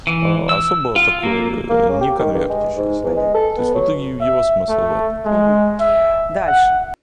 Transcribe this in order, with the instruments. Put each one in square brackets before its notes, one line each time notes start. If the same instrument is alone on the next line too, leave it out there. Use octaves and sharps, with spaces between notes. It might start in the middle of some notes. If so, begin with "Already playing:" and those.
[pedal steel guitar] E3
E6
F4
A#3
[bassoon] A#3
C#3
G4
D#3
G2
G#3
G#2
E2
G#3
A4
B3
F#3
[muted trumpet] E5
A3
G#3
E5
F#5